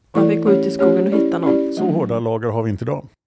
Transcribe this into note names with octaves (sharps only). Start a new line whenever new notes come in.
E3 A3 E4 A4 D5
A3 C#4 G4 C#5
A3 C#4 G4 C#5
C#4 E4 G4 D5
C#4 E4 G4 D5
F#3 A3 D4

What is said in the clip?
Man fick gå ut i skogen och hitta någon. Så hårda lagar har vi inte idag.